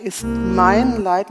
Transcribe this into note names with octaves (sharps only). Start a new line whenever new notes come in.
C2 A#3